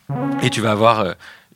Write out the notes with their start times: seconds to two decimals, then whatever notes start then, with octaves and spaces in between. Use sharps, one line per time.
0.09 C#3
0.16 B3
0.22 C#4